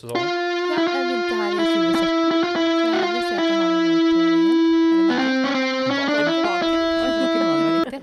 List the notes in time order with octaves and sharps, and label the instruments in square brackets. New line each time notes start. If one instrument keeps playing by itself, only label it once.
[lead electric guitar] F4
E4
F4
E4
E4
E4
F4
E4
F#4
F4
E4
B3
C4
C#4
C4
C#4
D4
E4
F4
E4